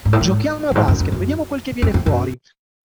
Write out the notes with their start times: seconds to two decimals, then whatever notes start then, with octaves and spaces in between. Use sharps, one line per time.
0.05 G#2
0.13 A2
0.21 G#2
0.71 G2
0.75 G#2
0.88 F#2
1.00 F#2
1.12 F#2
1.82 F2
1.94 F2
2.06 F#2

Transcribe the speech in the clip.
Giochiamo a basket, vediamo quel che viene fuori.